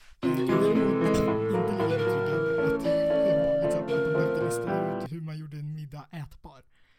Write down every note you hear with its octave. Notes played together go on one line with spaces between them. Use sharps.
C3 F4
F#4
E3 G#3 G4
G#4
C3 A4
E3 G#3
A2
F#3 A#3
A2 A#4
B4
A#4
F#3 A#3
E3
A3 C#4
E3 D5
A3 C#4
C#3
F3 A3 C4
C#3 A#4
F3 A3 C4
A#2
G3 B3 E4 G4